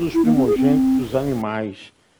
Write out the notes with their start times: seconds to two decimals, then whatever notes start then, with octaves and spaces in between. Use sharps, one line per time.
0.14 E4
0.25 A#3
0.36 C4
0.47 G#4
0.57 C4